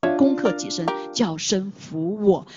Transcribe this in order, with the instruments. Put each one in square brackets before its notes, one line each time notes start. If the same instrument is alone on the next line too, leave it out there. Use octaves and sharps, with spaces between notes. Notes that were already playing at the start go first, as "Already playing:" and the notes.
[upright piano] D4 F4 [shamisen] C#5 E5
[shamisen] A#4 D5
G4 A#4